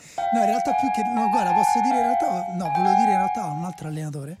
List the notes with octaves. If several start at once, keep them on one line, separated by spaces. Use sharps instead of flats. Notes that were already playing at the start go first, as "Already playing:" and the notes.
F5 G5
F#5 G#5
G#5 A#5
G5 A5
F#5 G#5
F#5 G#5
F5 G5
G#5
G5
F#5 G#5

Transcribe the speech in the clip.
no, in realtà più che no, guarda, posso dire in realtà no, volevo dire in realtà un altro allenatore.